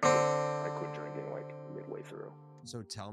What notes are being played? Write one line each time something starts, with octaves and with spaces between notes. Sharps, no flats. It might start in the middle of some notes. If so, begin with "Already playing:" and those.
D3 C4